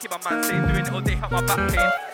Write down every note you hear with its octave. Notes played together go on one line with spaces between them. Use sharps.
A#3 D#4 F6
D3 F3 G3
C3 G#3
B2 A#4
E2 G3 A#3
C#5 D5 F5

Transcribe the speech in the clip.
Keep my man sane, doing it all day, help my back pain.